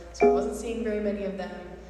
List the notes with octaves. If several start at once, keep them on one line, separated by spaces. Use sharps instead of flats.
B3 G#4 F5 D7